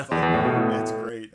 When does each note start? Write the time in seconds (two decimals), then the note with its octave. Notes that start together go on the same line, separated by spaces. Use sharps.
0.11 E2
0.23 E2
0.34 A2
0.45 B2
0.56 A2